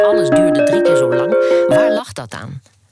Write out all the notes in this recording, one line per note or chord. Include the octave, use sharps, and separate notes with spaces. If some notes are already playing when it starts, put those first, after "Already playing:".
Already playing: G#4 D#5
F4
D4 D#5
D4
D5
F4
C5
G#4
F4 D5
G#4 C5
F4 C5
D4 D#5